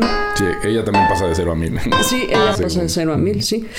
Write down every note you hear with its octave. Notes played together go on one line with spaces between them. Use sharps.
G#4
A5
C5
G3